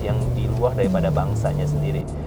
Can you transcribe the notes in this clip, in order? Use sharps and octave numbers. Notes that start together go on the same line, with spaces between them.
B2
F#3
E3
D3
A2
D3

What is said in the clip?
yang di luar daripada bangsanya sendiri,